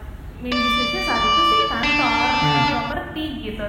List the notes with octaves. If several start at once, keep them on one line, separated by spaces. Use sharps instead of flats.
D5
D4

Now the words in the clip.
main bisnisnya saat itu sih kantor, eh, properti gitu.